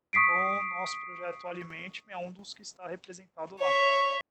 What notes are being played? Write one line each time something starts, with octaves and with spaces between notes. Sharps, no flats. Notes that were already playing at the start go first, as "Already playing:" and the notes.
C#6 D#6 B6 C7 D7
C#5 E5